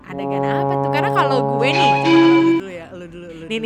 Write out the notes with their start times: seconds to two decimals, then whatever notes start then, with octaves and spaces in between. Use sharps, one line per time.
0.11 C#3
1.73 G#5
2.04 E4